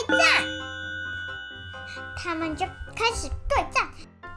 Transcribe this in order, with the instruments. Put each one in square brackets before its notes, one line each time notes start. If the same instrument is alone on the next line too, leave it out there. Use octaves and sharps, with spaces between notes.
[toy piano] D#4 C5 [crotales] F#6 G6 F#7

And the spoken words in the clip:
战。他们就开始对战。